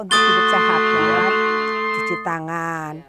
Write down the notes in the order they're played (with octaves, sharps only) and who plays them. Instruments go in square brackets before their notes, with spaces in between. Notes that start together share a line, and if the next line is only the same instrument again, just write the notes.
[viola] A3 [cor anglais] F#4 [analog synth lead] C6 [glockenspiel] D#6 A6 G7